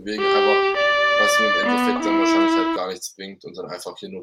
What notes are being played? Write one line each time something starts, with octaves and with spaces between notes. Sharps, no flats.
G4
D5
B3
E4